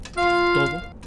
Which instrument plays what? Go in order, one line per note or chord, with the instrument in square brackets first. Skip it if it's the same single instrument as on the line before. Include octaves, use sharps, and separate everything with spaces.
[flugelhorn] F4 [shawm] F5